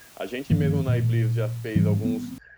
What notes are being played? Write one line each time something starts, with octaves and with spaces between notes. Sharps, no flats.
G2 D#3 F3 A#3
A#2
G#2 E3 G3 C4
B3 C4